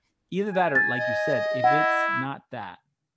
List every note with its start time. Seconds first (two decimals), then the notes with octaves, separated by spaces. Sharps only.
0.53 G#5
0.75 A6
0.98 D#5
1.64 E4 F#5